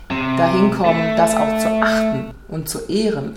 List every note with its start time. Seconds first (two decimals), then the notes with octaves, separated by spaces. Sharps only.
0.11 C3
0.85 A3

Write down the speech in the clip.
dahin kommen, das auch zu achten und zu ehren.